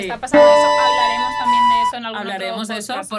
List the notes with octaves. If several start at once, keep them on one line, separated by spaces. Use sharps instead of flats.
D4 A5 B5
B5